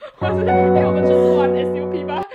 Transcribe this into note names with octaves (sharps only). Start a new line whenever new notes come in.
F#2 D#5
F#3 B3 F#5
F#2 D#5
F#3 B3 D#5